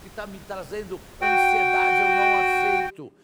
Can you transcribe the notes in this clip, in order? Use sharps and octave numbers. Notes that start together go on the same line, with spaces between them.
F#4 G5